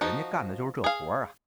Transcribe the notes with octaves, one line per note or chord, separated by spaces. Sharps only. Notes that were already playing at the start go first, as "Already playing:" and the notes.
F3 D#4 F#4
G#4 F5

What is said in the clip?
人家干的就是这活啊。